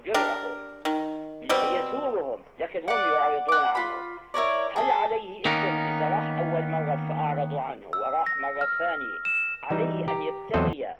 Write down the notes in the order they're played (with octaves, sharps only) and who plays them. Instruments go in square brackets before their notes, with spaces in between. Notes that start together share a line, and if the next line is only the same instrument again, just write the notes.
[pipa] D4 G4 A#4
D#3
B2 G3 C4
[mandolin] D5 F#5
F#5 D6
F4 B5
E4 A#4 C#5 D5
G#4 A4
[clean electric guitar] D#3 A#3 B3 C#4 D#4 A#4
[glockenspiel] E6
A#6
F6
E7
[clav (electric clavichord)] E3 G3 D#4
G4 A#5
E2 F#3 C4 A4 C5 D#5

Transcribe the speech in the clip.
برهم يزورهم لكن هم يعرضون عنه. هل عليه إثم إذا راح أول مرة فأعرضوا عنه وراح مرة ثانية؟ عليه أن يبتغي